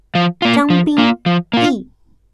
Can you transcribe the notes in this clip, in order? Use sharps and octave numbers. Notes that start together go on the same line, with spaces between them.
F3
A#3 F4
F3
A#3 F4
F3
A#3 F4